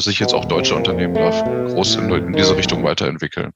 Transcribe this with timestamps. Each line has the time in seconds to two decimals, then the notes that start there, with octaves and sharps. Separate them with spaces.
0.22 B2
0.41 D#1
0.54 C3
0.76 A#2
0.92 F2
1.15 A3
1.46 B2
1.86 A2
2.09 F2
2.34 D#3
2.50 B1
2.64 A#1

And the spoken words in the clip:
sich jetzt auch deutsche Unternehmen da groß in, in diese Richtung weiterentwickeln.